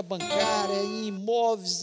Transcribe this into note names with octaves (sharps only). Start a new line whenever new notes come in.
F4
D4
F#4